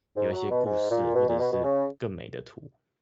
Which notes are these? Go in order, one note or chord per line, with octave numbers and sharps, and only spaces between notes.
G#2
F#3
B2
G#2
A#2
B2
A#2
B2
B2
C#3